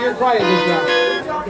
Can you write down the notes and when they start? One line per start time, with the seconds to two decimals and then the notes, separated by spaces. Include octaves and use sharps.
0.40 D#4 F4 B4
0.86 F4 G#6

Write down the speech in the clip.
You're quiet this round.